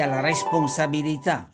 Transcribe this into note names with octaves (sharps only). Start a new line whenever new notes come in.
D4 G4 B4 G5
G5
B5
A5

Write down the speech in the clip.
alla responsabilità,